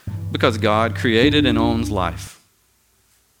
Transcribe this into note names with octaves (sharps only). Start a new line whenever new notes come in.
G2 E3
C#2 G2 D4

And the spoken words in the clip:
Because God created and owns life.